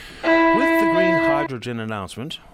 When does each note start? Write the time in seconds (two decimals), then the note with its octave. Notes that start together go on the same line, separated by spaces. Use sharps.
0.24 E4
0.59 E4
0.94 E4